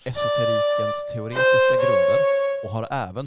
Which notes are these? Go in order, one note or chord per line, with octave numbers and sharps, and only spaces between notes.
D5
C5
C#5